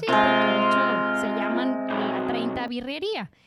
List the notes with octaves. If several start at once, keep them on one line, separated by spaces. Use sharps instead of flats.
C3 G#3 F4
B1